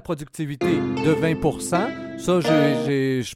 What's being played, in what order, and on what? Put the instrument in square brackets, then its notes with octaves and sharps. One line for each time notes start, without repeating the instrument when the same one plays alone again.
[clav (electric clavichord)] C2 F2 G#2 [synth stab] F4
[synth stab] A4
E4
[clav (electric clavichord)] D#3 A#3 [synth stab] D4 A#4 D#5